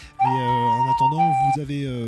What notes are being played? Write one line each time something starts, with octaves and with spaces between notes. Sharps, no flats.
G5
A#5
G5